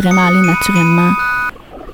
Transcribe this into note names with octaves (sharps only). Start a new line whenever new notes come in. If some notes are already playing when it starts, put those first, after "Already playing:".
Already playing: F#6
D#6 C#7
F#6
D#7
B5
B5 D#7
D#6
F#6